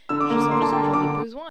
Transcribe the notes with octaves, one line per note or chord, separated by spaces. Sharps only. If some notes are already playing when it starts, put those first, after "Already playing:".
D3 E6
D6
A#3
D6
D3 C6
A5
D3 G5
D3 D6